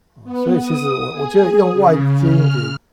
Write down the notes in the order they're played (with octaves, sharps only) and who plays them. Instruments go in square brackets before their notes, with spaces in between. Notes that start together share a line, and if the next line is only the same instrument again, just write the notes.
[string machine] B3
D#6
G#4
C#3
F6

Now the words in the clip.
所以其实我我觉得用外接硬碟